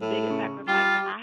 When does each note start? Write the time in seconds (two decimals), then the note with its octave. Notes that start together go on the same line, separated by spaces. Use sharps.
0.02 A2
0.31 C#3
0.68 G3 F4 G4